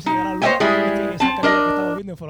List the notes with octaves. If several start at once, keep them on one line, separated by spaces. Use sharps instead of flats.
D#4
C5 C#5 D#5 E5 G5 G#5
G3 G#3 E4 G#4
C4 A5
D4 A#4 D#5